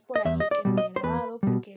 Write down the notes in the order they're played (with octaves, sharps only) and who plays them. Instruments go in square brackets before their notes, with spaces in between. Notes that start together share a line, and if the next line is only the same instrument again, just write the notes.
[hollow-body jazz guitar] D#5
E2 E5
D#5
D5
B2 G3
D#5
C5
E2 B4
B2 G3